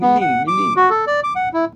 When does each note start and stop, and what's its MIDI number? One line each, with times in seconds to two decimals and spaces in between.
0.02 0.18 59
0.21 0.43 78
0.47 0.74 86
0.76 0.90 66
0.90 1.05 69
1.07 1.20 74
1.23 1.34 86
1.36 1.49 78
1.53 1.65 64